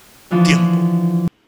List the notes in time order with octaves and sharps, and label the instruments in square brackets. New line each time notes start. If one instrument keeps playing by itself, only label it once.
[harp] D3 E3 F3